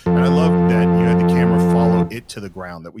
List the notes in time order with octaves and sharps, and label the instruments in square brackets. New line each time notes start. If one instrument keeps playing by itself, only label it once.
[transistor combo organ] F2 F3 A4